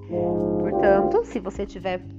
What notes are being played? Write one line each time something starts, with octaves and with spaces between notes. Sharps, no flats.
G#2 F3
G#1 D2 F4 G4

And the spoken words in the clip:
Portanto, se você tiver